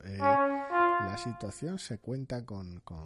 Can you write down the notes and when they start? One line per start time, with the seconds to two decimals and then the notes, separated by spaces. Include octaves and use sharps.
0.21 C#4
0.71 F4